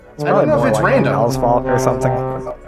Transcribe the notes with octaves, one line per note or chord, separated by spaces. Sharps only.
D3
C#3
C3
C3
C3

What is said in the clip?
It's I don't probably know if more it's like random. Mal's fault or something.